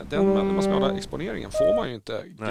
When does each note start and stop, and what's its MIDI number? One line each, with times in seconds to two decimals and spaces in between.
0.16 1.02 55
1.55 1.80 75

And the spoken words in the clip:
Den- massmediala exponeringen får man ju inte Nej.